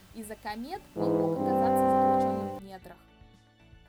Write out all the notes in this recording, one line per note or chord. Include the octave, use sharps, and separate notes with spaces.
G#2 E3
G2 C4